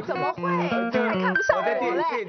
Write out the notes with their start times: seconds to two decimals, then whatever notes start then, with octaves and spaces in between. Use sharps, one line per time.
0.15 F#4
0.38 F3
0.72 A#3
0.94 A3
1.14 F#3
1.35 G6
1.53 E5
1.83 F4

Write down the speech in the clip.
怎么会还看不上我我在。